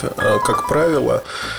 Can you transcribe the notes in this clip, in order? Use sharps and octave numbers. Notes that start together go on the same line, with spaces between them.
G#6
C6
B5
D6
B5